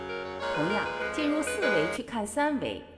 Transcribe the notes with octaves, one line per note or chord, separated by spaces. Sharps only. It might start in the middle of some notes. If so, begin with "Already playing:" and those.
Already playing: F#2 C#3 F#3
A#4
C#5
A#2 G#3 C#5
B4
A#4
B4
F2 F3 G#3 B4
B4
C#5
B4
G#2 F3 G#3 B4
C#5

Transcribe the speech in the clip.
同样，进入四维去看三维，